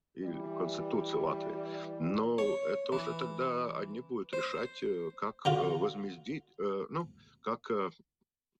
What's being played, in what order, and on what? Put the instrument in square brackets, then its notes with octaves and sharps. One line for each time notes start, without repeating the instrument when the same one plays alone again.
[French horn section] E3 G3
[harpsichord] C#5
E3
C5
D3 F4 F#4